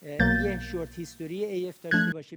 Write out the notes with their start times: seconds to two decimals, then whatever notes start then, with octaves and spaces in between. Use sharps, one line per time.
0.19 B1 B2 F#3 A#3 G6 A6
1.91 F3 A3 D4 F#6 G#6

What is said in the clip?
یه short history AF داشته باشه.